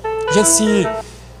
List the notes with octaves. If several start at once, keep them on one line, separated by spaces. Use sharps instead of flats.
A4
B4
E4
A#4
A3